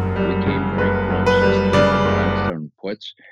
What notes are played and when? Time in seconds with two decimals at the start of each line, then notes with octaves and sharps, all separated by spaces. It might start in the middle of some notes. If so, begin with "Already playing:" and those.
Already playing: F#1 F#2 C#3 G3
0.16 G3
0.46 C#3
0.78 F#1 B4
1.10 F#2
1.26 B4
1.42 G3
1.73 C#3 D5
2.05 F#1